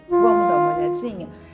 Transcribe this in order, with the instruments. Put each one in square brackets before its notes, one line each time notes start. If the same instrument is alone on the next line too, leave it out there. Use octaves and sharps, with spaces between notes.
[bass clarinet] F4